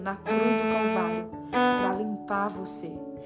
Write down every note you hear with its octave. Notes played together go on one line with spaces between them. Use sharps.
A3
B3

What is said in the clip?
na cruz do Calvário para limpar você